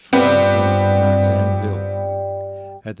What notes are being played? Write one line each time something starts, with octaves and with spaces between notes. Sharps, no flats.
G2 G3 B3 C4 F4